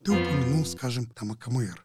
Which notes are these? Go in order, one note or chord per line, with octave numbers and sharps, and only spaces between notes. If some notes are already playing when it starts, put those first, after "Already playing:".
F2 F3 B3 F4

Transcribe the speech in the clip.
Ты упомянул, скажем, там АКМР.